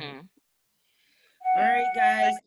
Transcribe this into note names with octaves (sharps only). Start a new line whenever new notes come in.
F#5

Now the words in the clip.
Mhm. All right, guys. Thank